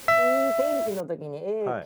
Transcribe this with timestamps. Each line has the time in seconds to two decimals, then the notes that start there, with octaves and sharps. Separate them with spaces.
0.08 E5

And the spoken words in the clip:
いい天気の時に絵、はい。